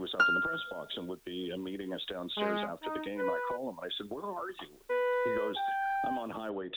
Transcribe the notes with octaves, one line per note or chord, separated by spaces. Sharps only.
F6
G#3
D#4
B4
B4
G5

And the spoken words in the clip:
was up in the press box and would be meeting us downstairs after the game. And I called him and I said, "Where are you?" He goes, I'm on Highway